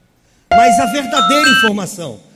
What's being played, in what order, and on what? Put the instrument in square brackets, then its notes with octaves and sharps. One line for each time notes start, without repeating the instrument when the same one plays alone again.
[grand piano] F5
[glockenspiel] E6
G6 E7 F#7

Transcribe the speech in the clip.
Mas a verdadeira informação.